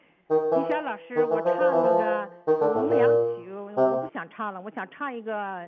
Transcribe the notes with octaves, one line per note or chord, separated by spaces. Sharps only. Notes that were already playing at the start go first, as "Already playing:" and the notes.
D#3
E3
D#3
E3
F3
F3
E3
F3
D#3
D3
A2
A#2
C3